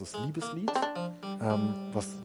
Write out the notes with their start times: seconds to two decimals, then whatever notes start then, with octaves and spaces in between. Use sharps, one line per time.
0.14 G#3
0.42 A#3
0.68 D4
0.75 C4
0.82 D4
0.96 F3
1.23 G3
1.50 G3